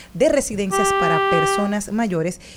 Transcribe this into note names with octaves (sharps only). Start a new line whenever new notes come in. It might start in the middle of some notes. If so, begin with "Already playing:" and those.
G4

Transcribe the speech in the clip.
de residencias para personas mayores